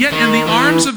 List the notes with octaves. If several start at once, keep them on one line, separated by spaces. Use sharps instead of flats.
D#3
E3